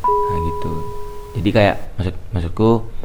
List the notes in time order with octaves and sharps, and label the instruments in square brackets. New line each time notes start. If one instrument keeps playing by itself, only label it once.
[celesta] G#4 B5